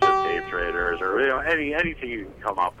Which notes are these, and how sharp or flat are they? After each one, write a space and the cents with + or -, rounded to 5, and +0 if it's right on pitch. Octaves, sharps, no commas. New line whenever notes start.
G4 -30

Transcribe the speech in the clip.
just tape traders, or you know, any anything you can come up